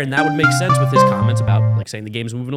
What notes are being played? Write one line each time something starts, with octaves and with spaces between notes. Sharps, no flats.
D4 G5
C3 F5
C3 D5
G3 C5
A2
A2